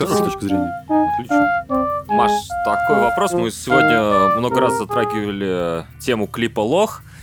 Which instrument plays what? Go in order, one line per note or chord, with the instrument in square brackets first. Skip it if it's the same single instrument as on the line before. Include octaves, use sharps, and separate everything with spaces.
[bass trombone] G#3 [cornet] G4
[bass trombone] D4 [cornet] F5
[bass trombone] D#4 [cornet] G#5
[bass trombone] D4 [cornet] F5
[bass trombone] C4 [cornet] D5
[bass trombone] G#3 [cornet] G#5
[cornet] F5
[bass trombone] G#3
F3
[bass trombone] D#3 [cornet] F5
[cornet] D5
[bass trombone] C3 [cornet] A#4
[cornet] G#4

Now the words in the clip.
Хорошая точка зрения. Отлично. Маш, такой вопрос. Мы сегодня много раз затрагивали тему клипа «Лох»,